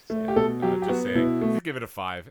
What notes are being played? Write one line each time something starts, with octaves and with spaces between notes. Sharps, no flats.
A3
G4
B2 A4
F#3 G4
G4
B3 F#4
B2 E4
A3